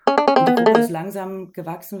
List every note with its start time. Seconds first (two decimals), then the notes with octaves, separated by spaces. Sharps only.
0.07 C#4
0.18 D4
0.28 C#4
0.36 C4
0.47 B3
0.57 A#3
0.66 A3
0.75 A#3